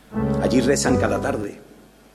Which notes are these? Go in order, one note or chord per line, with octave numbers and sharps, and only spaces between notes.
C#2 C#3 A3
G1 G2 B3